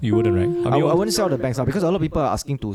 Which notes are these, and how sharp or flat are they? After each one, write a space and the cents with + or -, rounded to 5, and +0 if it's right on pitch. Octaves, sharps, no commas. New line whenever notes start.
F4 -10